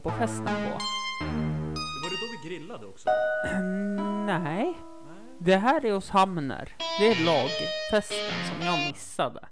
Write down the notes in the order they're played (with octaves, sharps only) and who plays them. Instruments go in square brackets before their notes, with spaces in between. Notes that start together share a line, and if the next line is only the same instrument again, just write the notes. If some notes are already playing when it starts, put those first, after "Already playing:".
[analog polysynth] A2
G#3
C6
D#2
D#6
A#5
[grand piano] D#5 [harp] F#5
[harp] E4
[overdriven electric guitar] E4
B2
A3
D#5
G#3
F2
F4